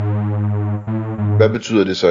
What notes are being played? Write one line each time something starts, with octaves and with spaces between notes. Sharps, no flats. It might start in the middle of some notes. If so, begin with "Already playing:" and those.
Already playing: G#2
A2
G#2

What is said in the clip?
hvad betyder det så?